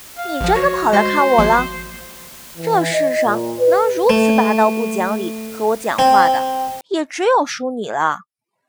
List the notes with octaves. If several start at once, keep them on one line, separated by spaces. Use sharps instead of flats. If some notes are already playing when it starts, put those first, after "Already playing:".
F5
A1 F3
F#4 C#5
G#3 C5 D#5
G#1 F3 A#3
E3
D#5
A#2
B4
A3
C4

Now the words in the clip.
你真的跑来看我了？这世上能如此霸道不讲理和我讲话的？也只有输你了。